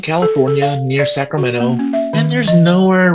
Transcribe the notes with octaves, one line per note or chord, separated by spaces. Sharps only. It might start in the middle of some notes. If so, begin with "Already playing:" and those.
A4
A4
F5
D5
F#4
A#3
C#4
E5
D#3
D#5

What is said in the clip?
California near Sacramento, and there's nowhere